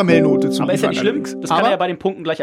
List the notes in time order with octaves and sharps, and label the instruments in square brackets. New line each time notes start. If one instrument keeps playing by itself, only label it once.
[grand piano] G3 C4 G4 D5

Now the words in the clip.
Karamellnote zu Aber ist ja nicht schlimm, das kann er ja bei den Punkten gleich